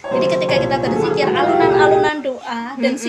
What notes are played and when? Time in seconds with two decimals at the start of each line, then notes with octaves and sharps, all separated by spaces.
0.04 C#5
0.11 D#2 C#3 F#3 C5
0.49 C2 A#2 F3 C#5
0.85 D#2 D3 F#3 G#4
0.96 A4
1.07 G#4
1.22 A2 E3 G#3 F#4
1.35 F4
1.46 G4
1.59 C2 A#2 G3 A4
1.67 G#4
1.74 G4
1.83 G#4